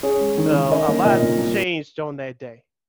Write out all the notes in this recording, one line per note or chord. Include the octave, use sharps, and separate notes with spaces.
C#4 G#4 C#5
G#3
D#3
D#3
C#4 A#4 D#5
A#3
A#2 A#4 D#5
A#2
A#3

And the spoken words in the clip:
uh, a lot changed on that day.